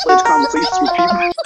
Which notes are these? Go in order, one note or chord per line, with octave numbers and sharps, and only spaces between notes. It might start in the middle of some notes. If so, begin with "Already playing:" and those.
F#4
A#4
A#4
F#4
F4
F4
F4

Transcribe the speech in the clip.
fledged conversations with people.